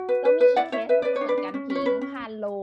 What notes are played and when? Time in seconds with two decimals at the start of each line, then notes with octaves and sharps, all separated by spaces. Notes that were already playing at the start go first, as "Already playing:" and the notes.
Already playing: F#4
0.09 B4
0.25 B4
0.41 B4
0.56 E4 D5 F#5
0.72 E4 C#5 E5
0.89 B4 E5
1.02 B4 D5
1.16 C#5
1.21 D4
1.28 B4 D5
1.37 D4
1.54 C#4
1.70 C#4
1.75 C#5
1.86 C#4 B4
2.01 C#4